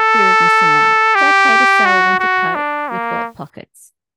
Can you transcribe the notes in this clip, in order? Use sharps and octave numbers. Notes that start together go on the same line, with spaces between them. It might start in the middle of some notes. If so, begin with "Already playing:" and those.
Already playing: A4
G4
F#4
F#4
D4
A#3